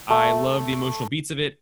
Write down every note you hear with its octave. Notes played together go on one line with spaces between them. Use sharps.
A3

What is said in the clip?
I love the emotional beats of it.